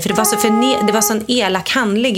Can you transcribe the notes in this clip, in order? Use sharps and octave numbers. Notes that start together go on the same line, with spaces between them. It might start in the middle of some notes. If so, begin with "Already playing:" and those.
G#4
F#4
G#4